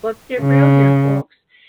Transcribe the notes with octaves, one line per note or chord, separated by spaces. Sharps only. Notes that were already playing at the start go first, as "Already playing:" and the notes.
C#3